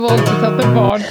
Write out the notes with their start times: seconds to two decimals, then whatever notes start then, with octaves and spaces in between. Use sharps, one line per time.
0.08 B2 D#3
0.17 C#3 E3
0.26 D#3 F#3
0.62 B2 D#3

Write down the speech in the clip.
våldsutsatta barn?